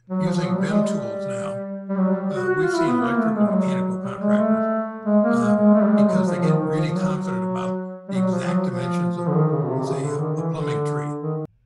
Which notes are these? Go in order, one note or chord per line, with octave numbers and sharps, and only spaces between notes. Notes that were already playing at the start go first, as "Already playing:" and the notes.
F#3
F3
F3
F#3
G3
G#3
G3
G3
F#3
G3
F#4
F#4
F4
E4
B3
A#3
A3
G#3
G3
F#3
G3
G#3
A3
G#3
A#3
G#3
G#3
A3
G3
G#3
F#3
F3
D#3
D#3
F3
F#3
F#3
G3
F#3
F3
F#3
F3
F3
D3
D#3
C#3
B2
C3
C3
C#3
D3
D#3
E3
D3
D#3